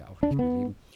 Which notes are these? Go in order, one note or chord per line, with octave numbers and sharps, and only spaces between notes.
D4
C#3
B3